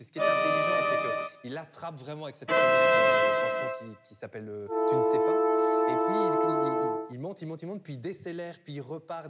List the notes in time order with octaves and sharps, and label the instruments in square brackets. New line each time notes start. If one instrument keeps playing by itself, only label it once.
[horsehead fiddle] D5 D#5
C5 E5
[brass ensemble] E4 F4 A4